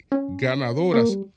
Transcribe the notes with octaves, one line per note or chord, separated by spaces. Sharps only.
C#4
C4
A#3
G3